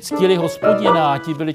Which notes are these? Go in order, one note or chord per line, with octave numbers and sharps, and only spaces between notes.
D4 A4
C#5
B2 D#4 D5 D#5 E6 F6
E4 B4 D6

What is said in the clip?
ctili hospodina a ti byli